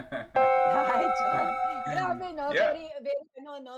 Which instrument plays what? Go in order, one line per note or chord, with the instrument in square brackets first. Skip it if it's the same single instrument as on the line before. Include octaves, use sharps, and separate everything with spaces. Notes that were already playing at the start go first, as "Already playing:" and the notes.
[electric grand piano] C5 G5 [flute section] F#5 E6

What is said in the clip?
Hi, John. Grabe, no? Yeah. Very, very, ano, no?